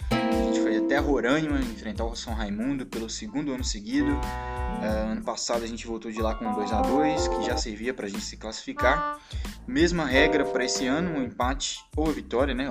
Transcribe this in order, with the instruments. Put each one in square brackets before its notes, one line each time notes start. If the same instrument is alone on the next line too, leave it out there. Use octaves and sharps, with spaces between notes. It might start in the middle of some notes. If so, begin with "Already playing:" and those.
[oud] A#3 C4 E4
[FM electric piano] B1 B3 A#6 [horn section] B2
[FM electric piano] F#3 A3
[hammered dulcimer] C#6
F5
B3
G5
C4
A4
A#4
F4
A4
D#3
[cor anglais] D4
[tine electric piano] G4 B4 D#5 F5 A#5